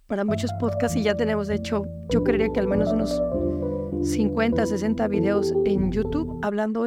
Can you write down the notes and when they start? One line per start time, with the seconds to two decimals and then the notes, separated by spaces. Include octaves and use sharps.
0.28 G2 E3 A3 E5
0.49 F5
0.68 D5
0.88 F2 E3 A3
1.50 F2 E3 A3
2.10 B1 A2 F3 B3 D4 B4
2.26 G4
2.41 A4
2.56 B4
2.71 B1 A2 F3 B3 D4 D5
2.87 E5
2.90 D5
3.11 D5
3.32 E2 D3 G3 D4 F4 C5
3.62 B4
3.92 E2 D3 G3 D4 F4
4.52 F2 E3 B3 E4 B4
5.14 F2 E3 B3 E4 A4
5.34 G4
5.55 G4
5.75 G1 F2 C3 E3 B3
6.05 A4